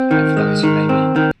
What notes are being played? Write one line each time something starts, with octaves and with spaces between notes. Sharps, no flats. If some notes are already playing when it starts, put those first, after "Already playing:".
Already playing: C4
D#3
G#3
D#3
C4
D#3